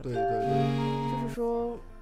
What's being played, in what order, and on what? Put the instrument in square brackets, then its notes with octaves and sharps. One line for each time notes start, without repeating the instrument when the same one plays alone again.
[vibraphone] G4 F5
[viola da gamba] C#3 A#3 G#4
[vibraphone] A#5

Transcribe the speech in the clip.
对对对，就是说，